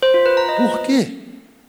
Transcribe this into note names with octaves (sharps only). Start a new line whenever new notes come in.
C5
F4
B4
A#5
D#5